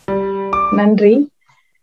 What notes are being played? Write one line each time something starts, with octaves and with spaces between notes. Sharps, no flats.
G3
D6